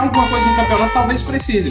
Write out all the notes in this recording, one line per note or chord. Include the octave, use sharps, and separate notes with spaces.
A4 A#5